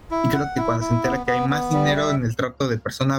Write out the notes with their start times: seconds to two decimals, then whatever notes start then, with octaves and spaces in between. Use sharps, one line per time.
0.11 E4
0.34 F#5
0.57 E4
0.80 E4
1.03 B3
1.27 B3
1.50 B3
1.73 G3
1.96 E5